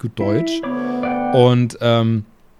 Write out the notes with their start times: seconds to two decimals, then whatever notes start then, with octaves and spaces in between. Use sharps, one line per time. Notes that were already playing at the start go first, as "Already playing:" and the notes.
0.21 E4
0.63 D2 B3 C#5 B5 D6
1.03 D5 F#5 G5